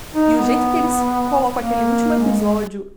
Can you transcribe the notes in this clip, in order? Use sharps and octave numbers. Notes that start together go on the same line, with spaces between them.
D#4
B3
A#3
G#3